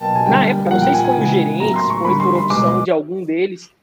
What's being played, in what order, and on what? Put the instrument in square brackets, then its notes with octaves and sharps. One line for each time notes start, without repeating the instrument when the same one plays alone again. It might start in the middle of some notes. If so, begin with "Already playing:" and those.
Already playing: [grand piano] B2 F#3 A#3 G5 A5
G#5
D3 G3 A#3 G5
A#2 F3 A#3 F#5
G5
G#5
G#5
C#3 E3 G#3
A2 F#3 A#3 A#5
C6
C#6
D3 G3 A#3 B5
C6
C6
B2 G#3 D6